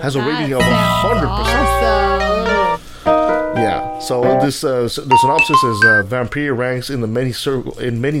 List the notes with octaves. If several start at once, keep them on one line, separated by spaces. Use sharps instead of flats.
A#1 D#5 E5 B5
G4 C#5
D#5
A#4 D5
A#3 D#4
A#4 B4
G5
C3 G3
A#5
E7
C6
G6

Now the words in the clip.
Has a rating of 100%. Awesome. Hmm. Yeah. So this uh, the synopsis is uh, Vampire ranks in the many cir- in many